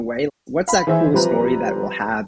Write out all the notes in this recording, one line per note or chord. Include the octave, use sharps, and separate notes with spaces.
F5 B5
E3 G#4 C5 E5
F3 G3 C4 B4 A#5